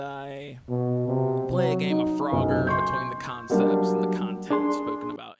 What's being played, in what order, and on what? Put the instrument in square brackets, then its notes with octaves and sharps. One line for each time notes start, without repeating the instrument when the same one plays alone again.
[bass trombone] B2
C3
F#3
D#4
[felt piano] F#1 B1
C6 C#6 G6
F#3 G3 A#3 D4
[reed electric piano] D4 G#4 C6